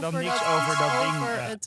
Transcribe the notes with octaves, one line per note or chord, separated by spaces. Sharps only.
E5 G#5 C6 C#6 F6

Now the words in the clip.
dan over niks dat, over dat over ding. Ja, het,